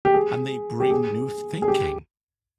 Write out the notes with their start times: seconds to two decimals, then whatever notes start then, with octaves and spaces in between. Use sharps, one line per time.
0.05 G4
0.14 G#4
0.80 G4
0.91 G#4
1.62 G#4
1.68 G4